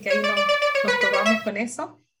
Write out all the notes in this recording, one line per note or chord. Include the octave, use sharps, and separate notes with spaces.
C#5
D5
D5
D5
D5
C#5
B4
B4
C#5
E5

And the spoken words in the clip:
que ahí nos, nos topamos con eso.